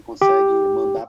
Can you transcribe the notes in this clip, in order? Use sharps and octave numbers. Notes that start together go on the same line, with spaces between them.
G4